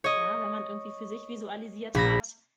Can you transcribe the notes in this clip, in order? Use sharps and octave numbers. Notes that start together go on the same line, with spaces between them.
C#5 D#5
A#1 B5 A#6